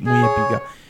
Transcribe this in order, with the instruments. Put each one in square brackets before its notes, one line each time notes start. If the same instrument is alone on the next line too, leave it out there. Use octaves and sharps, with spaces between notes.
[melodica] G#4
C#5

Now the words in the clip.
muy épica.